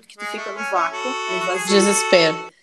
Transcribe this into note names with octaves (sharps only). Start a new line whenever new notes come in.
G#3
A3
C#4
C#4 E4
F#4 A4
E4
F#4
G#4
F#4 A4